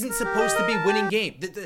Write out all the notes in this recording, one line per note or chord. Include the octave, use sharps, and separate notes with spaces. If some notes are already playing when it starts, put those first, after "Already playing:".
A#4
G4
D#5
A#4
A5
G4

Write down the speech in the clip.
not supposed to be winning game.